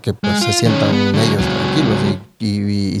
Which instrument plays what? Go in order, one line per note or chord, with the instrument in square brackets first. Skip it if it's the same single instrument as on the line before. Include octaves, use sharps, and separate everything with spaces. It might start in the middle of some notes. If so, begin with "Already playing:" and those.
[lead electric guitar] G#3
F4
D#3 C#4
B3
D3 F#3
C#2 F#3